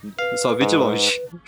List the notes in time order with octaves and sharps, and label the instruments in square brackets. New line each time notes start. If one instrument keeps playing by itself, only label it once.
[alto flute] B4 [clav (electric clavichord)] F5
[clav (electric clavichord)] G#2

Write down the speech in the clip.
Só vi de longe.